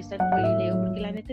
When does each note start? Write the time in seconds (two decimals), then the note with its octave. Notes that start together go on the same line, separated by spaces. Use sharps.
0.20 F#3 F#5
0.32 F#5
0.37 A2
0.43 E5
0.55 F#3
0.73 F#3
0.90 F#3